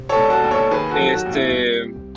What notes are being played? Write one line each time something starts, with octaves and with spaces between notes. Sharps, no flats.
A4 C#5
E1
F#4 A4
D#2
A4 C#5
D#3 G#4 B4
F#4 A4
F#3
F#4
D#2
E4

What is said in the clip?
Este,